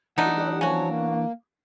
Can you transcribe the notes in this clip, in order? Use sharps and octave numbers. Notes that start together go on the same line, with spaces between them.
E3 A3 B3 D4 D#4 F#5
F3 F#3 C#4 F#4 C#5
A#3